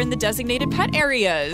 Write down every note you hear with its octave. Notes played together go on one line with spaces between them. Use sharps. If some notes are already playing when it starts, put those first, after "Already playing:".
Already playing: D2 C3 D#3 C#6
E1 E2 C#3 E3 A3 C6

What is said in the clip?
in the designated pet areas.